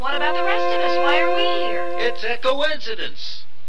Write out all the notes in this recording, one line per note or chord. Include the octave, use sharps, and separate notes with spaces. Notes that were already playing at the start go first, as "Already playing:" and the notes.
F4 C5